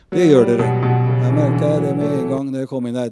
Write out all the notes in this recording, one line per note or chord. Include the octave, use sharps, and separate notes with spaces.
F#3
G3
B2
B2
C#3
E3
D3
E3
F#3
A3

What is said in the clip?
Det gjør dere. Jeg merka det med en gang når jeg kom inn her.